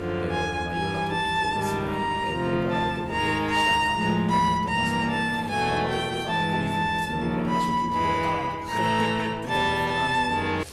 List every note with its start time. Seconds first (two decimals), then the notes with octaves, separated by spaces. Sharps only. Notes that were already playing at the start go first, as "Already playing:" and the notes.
Already playing: F#2 D3 F3
0.30 G#5
0.70 G2 E3 G3 G#5
1.11 A5
1.50 G#2 D#3 G3
1.90 A#5
2.30 D2 C3 F3
2.70 A5
3.10 G#2 D#3 G#3 A#5
3.49 A#5
3.90 A2 F3 G#3
4.30 B5
4.69 G2 E3 G3 A#3 A#5
5.10 A5
5.49 E2 B2 F#3 A3 G#5
5.89 G5
6.29 G2 E3 G#3 A5
6.69 A5
7.09 D#2 C#3 F3 A#3
7.49 B5
7.89 G2 E3 G#3 B5
8.69 A2 E3 A3 A#5
9.48 E2 B2 G3 A5
9.88 A5
10.28 F#2 D#3 G#3